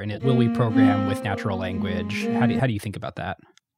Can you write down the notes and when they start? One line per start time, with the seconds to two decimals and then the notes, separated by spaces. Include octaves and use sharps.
0.22 A#3
0.72 C4
1.22 A#3
1.71 G#3
2.21 A#3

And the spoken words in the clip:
And it, will we program with natural language? How do, how do you think about that?